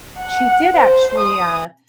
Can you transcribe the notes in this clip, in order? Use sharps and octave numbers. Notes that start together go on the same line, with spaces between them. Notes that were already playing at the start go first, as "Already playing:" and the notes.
F#5
C5
D#6